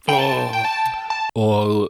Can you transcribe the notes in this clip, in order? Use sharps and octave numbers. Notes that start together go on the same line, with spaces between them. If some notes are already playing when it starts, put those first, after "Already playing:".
G5
A5
G5
A5
A5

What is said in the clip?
Oh. og